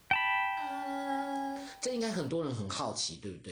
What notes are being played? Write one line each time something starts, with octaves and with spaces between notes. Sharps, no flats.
G5 A5 B5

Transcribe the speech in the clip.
呃，这应该很多人很好奇，对不对？